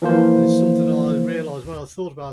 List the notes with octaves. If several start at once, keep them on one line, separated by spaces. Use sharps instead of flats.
E3 F3 A#3 C5